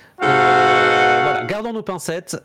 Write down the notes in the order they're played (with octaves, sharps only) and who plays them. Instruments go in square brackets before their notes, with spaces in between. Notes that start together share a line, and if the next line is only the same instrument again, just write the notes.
[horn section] G#2 F#4 A4 F5 F#5